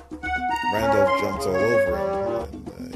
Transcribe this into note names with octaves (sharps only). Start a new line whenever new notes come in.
F#5
A#5
C#4
C6
A2
C#3
C#5
G3
A#2